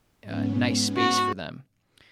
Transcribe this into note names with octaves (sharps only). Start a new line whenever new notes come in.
G#2 B3 C#4
F#4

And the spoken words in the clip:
uh, nice space for them.